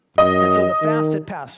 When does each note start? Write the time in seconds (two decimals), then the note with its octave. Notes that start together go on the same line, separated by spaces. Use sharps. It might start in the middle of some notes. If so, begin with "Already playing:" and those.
0.18 F#2 D#5
0.82 D#3